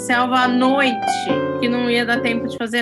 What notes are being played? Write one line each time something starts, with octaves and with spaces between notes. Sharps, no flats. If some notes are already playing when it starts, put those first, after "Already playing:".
Already playing: A2 G3 C4 B4
D5
A2 G3 C4 F#5
G5
G5
G5
F#5
F#2 D3 F#3 C5
F#2 D3 F#3 C5